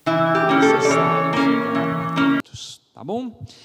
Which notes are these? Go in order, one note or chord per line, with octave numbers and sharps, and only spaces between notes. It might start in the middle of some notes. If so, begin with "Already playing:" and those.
E3 E4
G4
A#3 C#4
A4
D5
E3 C#5
A#3 C#4
E3
A#3 C#4